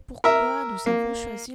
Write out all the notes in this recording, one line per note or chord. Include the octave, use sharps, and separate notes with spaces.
A#4 E5
A#3